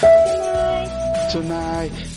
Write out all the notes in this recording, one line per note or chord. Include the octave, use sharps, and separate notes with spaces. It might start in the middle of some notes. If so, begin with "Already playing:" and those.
E5